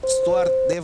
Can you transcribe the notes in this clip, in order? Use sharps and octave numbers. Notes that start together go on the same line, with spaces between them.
C5
C5
C5